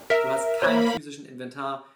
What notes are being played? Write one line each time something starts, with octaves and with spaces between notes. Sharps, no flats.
A#4 E5 B6
A#3 C5 C#5 B5 G#6